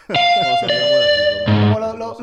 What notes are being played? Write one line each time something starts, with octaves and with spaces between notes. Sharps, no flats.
F5
D5
G#2